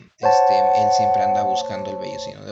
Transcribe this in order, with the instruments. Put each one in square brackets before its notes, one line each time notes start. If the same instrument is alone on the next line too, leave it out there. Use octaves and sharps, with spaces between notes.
[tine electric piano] C5 C#5 A5 [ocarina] F#5